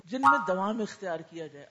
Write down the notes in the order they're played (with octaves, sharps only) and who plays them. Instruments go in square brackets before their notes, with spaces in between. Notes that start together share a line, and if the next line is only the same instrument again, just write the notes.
[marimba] G#5 A#5 C#6 D#6 F6